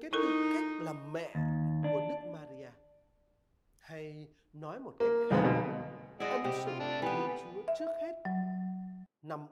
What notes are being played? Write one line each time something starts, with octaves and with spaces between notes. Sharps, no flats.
D#4 E4 A4 A#4
D#2
D4
A#3
B1 F2 G#3 B3
B2
G#3 E4 F#4 D5 D#5
C3 G4
F4
A3 D4
E3 B3 G4 B4
E5
F#3